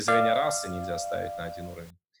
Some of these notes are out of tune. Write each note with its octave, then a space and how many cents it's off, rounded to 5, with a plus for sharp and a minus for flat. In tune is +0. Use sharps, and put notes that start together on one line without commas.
D5 +15 F5 -20